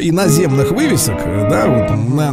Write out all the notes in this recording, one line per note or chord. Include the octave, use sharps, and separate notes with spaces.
G#2 F3 A3 C#4 G#4
F#2 D3 G3 C4 G#4
G2 D#3 F#3 B3 F4
A#2 F#3 B3 D4 E4
G#2 D#3 G#3 D#4
D2 C#3 E3